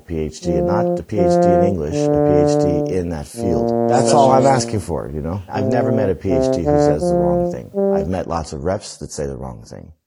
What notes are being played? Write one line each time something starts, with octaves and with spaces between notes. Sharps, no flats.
F3
F3
D3
A#2
C3
C3
D3
F3
G3